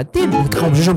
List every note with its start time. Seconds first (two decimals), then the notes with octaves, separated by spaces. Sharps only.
0.19 F#3 G3 D4
0.31 C#4 E4 A4 G#5
0.42 F2 G#2
0.54 E4 F#4 G4 B4 C#5 D5
0.68 C#3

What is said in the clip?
الدين. تلقاهم بجوجهم